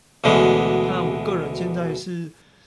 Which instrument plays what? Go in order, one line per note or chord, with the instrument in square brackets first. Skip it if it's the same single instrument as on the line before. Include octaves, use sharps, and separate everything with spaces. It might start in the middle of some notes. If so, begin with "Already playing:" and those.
[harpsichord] D2 B2 D3 E3 G#3